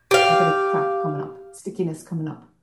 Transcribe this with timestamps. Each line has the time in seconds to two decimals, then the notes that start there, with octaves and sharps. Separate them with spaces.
0.11 G4 F5